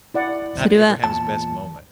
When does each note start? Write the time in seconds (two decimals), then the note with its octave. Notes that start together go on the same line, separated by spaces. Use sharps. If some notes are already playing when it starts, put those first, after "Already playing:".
0.14 E4 D5 F#5
1.04 E2 A#2 A5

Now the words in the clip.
それは Abraham's best moment.